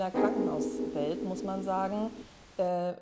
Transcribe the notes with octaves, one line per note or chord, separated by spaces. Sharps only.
B3 C4 D#4 G4 G#4 A#4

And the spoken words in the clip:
der Krankenhauswelt muss man sagen, äh,